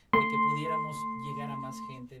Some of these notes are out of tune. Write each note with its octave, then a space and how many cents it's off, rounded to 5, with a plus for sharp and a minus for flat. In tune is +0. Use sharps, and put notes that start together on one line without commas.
A3 +25 C6 +0